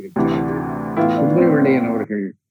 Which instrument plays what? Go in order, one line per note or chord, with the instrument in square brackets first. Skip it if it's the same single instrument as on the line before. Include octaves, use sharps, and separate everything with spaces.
[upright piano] D2 C3 E3
[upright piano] A2 E3 B3 F4 [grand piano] E4
[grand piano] D4
C4